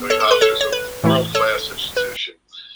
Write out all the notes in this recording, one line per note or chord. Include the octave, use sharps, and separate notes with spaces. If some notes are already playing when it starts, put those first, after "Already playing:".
Already playing: B3
A4 C#5
A4
B4
A4 C#5
C#5
B4
A2 E3 A3 E4
A4 C#5
B4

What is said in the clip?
I mean, Hofstra's a world class institution,